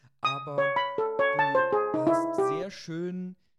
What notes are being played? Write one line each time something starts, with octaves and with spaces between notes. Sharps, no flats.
D#6
C#5
B5
A4
C#5
A5
C5
G#4
D#4
E4
G4